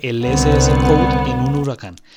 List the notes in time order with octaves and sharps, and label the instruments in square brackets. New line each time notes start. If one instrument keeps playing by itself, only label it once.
[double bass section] C2 D3 C4 [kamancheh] B3 F#5